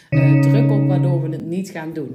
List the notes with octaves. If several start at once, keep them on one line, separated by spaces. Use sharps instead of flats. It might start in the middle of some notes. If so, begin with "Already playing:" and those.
C#3 D#4